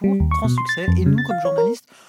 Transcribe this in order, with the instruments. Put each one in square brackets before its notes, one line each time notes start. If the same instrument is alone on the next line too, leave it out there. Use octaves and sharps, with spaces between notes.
[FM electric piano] G3
D#2
C#6
B2
C6
A6
F2
C#3
A6
F5
C#5
A#4